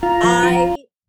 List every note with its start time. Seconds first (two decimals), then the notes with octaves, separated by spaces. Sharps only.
0.03 F4 A#5
0.23 F3
0.43 F4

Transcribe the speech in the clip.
I